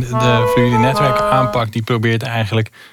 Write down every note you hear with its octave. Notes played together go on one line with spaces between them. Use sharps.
A3
B4
A4
G#3